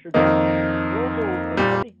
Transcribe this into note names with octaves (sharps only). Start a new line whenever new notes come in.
F2 D#3 A#3 D#4
A#2 G3